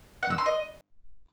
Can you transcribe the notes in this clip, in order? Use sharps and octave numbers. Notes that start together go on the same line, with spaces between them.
F#5
E6
C6
D#5